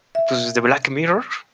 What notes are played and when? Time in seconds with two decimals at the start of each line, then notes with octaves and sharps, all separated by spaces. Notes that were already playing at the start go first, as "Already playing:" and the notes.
0.15 E5